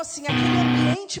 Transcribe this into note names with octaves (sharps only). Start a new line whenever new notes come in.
B2 D#3